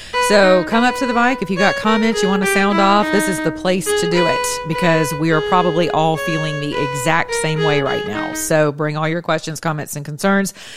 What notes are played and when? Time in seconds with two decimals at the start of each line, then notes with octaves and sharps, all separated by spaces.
0.13 B4
0.43 D#4
0.71 B4
1.57 C#5
1.85 A#4
2.14 G#4
2.43 G4
2.72 E4
3.00 D#4
3.86 G#4
4.14 B4
4.72 B4
5.29 G#4
6.15 C#5
6.73 B4
7.29 A#4
7.58 G#4
7.86 G#4
8.15 D#4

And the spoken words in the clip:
So come up to the mic. If you got comments, you want to sound off, this is the place to do it because we are probably all feeling the exact same way right now. So bring all your questions, comments, and concerns.